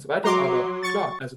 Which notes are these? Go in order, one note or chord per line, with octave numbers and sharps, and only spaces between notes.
F#3 A#5 C6 D6
C#6 A6